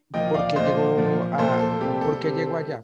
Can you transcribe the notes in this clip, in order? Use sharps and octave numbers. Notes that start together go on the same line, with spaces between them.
A#2 F3 A#3 D#5 G5
D5 F5
A#2 F3 A#3 C5 D#5
A#2 F3 A#3
A#2 F3 A#3 A4 C5
A4
C3 G3 C4 G4
A4
C3 G3 C4